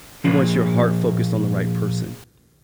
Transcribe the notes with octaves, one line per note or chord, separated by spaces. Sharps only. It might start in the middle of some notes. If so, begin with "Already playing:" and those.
A#2 F3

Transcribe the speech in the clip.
He wants your heart focused on the right person